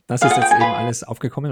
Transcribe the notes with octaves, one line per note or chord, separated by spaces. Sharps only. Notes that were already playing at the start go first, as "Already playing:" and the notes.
F4 G#4 B4 F5
F#5
G5
G#5
F4 G#4 B4 B5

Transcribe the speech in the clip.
das ist jetzt eben alles aufgekommen.